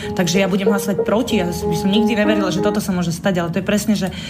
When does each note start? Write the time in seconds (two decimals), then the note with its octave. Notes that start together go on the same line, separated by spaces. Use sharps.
0.02 G#3
0.35 A#4
0.66 A#4
0.99 A#4
1.30 G#3
1.62 G#3
1.93 G#3
2.25 D#4
2.57 G#3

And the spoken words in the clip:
Takže ja budem hlasovať proti. Ja by som nikdy neverila, že toto sa môže stať, ale to je presne, že,